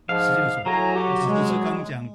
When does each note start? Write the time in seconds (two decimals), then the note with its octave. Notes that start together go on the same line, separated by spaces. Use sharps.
0.09 G#2 F3 F5
0.66 A2 F#3 G#5 A#5
0.95 F#4 G4
1.29 G#3